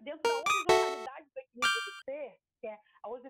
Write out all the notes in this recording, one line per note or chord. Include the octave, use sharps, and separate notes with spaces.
A#4
D6 D#6
F#4 A4 E5
D6 F6 G6